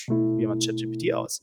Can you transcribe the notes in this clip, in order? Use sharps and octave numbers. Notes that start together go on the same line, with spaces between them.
B2 A3 E4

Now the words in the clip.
probier mal ChatGPT aus.